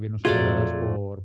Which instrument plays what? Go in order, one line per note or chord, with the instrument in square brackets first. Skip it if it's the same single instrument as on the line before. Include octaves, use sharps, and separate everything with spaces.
[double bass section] F2 A#2 [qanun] F#3 A3 D5 [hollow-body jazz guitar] F4 [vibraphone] G#4